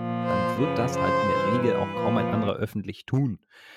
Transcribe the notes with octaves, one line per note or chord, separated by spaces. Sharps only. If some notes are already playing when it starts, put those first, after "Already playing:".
Already playing: A#2 F3
C5
F#2 C#3 F3 B4
C5
G2 E3
B4
A#2 F3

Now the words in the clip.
dann wird das halt in der Regel auch kaum ein anderer öffentlich tun.